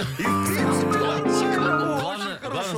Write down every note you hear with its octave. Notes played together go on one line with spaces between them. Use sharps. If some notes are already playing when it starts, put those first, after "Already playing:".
G2 D6
D3 F3 C4
D3 D#6
G#3 C4 F4
D3 D#6
F6
D#6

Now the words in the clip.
и в принципе нормально, во, Главное, очень главное, хорошо.